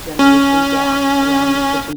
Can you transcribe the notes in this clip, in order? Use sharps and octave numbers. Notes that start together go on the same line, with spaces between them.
C#4